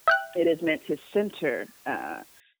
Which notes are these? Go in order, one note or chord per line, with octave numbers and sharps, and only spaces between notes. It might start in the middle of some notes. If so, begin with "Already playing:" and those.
E5 G5 F#6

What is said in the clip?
it is meant to center uh,